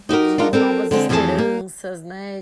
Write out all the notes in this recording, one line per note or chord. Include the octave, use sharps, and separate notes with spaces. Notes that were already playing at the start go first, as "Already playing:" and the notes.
D#4 F#4 G4 A#4
D4 D#4 F4 A#4
C4 A4 A#4
D3 G#3 C4
F2 E3 F3 A3 G#4 A5
A#3